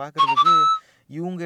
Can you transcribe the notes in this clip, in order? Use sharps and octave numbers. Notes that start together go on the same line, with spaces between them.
C#6
A#5
D6
E6